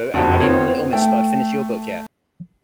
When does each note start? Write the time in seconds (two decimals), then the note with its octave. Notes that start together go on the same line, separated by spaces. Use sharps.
0.14 F#1 F2 D4 F#4 G4
0.40 B3 C4 F4 C#5
0.93 A3 G5